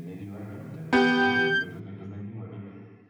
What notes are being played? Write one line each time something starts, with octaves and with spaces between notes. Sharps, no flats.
B3 G4 G6